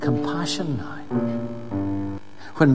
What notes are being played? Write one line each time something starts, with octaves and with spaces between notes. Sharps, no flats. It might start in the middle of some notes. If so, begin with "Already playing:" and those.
D3
B2
A#2
G2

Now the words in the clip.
compassion now. When